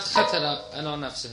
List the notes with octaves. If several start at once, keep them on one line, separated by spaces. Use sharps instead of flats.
B4 C5 D5 D#5 A#5 B5